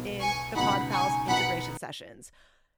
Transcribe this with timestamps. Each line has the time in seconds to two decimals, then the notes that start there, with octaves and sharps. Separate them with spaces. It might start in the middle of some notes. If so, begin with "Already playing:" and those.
Already playing: B1 B2 B3
0.20 G#5 C#6
0.56 C#2 B2 F#3 D#4 F#5 B5
0.92 G#5 C#6
1.28 B2 B3 D#4 B4 F#5 B5